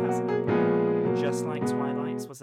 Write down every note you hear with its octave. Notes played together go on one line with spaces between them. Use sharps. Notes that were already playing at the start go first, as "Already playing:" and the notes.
Already playing: B2 F#3 A#3
F#4
G#4
A#2 F3 G#3 B3 G#4
B2 F#3 A#3
B2 G#3 B3